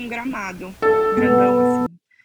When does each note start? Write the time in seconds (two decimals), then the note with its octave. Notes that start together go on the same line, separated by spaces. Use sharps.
0.82 A4
1.17 B3